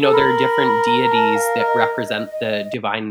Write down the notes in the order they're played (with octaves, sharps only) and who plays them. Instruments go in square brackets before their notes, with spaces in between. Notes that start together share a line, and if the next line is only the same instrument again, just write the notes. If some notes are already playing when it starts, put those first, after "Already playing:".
[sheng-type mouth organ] A4
[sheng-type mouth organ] A#4 [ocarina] B5
[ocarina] A#5
A5
F5
[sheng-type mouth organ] A#4 [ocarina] D#5